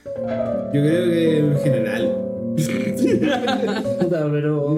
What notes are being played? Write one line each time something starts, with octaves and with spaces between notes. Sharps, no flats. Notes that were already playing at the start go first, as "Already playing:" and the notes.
C#5
A#2 C5
F5
E5
D#5
D5
G3 C4 C#5
A#2 C5
G3 C4 B4
C#5
A#2 C5
G3 C4 C5
A#2
G3 C4
B2
G#3 C4
B2 C#5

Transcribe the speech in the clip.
Yo creo que en general. Puta, pero.